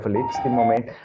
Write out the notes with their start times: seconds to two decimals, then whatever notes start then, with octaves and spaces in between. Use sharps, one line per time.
0.16 A#5
0.35 G5
0.53 F5